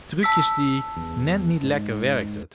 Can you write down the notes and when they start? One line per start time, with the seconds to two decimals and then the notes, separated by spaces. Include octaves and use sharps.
0.23 A5 E6 B6
0.96 E2
1.63 G#2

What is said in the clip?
trucjes die net niet lekker werkten. Het